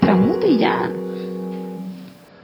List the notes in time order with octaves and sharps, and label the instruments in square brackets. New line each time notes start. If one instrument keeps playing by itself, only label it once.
[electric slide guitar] F#3 C4 F#4 G#4 A#4 B4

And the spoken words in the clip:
transmute y ya.